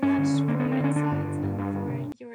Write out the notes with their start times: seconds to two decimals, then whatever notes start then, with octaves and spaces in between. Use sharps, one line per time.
0.02 G2 C#4
0.18 D3
0.33 D3
0.48 D3 A#3
0.59 B3
0.65 D3
0.72 C4
0.80 D3 C#4
0.95 D3 D4
1.11 G2
1.27 D3
1.43 G2
1.58 G2
1.74 D3
1.89 C3